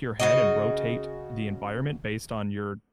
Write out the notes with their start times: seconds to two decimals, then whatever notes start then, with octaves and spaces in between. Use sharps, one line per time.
0.20 C#3 F#4 D#5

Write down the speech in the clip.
your head and rotate the environment based on your